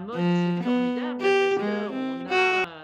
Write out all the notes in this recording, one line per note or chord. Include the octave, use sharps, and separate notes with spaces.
F3
B3
G4
G#3
C4
F#4